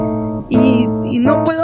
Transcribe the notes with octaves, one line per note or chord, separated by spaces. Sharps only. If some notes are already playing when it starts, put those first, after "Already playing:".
Already playing: A2 A3 D#4
A2 A3 D#4
A2 A3 D#4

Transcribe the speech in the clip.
Y, y no puedo